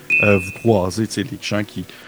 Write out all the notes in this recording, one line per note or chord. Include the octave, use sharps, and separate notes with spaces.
D#7 E7